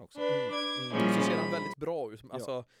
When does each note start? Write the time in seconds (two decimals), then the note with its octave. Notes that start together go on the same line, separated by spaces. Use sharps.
0.17 D4 B4
0.51 D6 G#6
0.91 A#2 F3 G3 G#3 C#4 E4
1.28 B5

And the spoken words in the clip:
också. Mm, mm. Så ser han väldigt bra ut, alltså